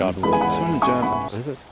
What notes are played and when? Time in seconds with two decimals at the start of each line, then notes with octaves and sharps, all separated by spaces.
0.23 E3 G#3 B3 B5
0.32 G#5
0.41 F#5 B5
0.82 G#5 C#6
1.02 F#5 B5